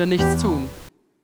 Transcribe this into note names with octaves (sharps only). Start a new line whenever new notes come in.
E2 G4